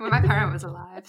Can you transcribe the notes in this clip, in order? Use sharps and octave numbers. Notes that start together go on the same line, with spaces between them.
C#3
G2
C#3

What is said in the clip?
when my parent was alive.